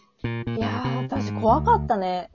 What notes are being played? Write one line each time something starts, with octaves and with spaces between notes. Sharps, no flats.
A#2
A#2
G#2
C3
G#2
D2